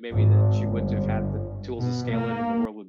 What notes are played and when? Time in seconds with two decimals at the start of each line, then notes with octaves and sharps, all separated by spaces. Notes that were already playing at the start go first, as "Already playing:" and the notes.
0.11 G#1
0.63 G1
1.79 B2
2.13 A#3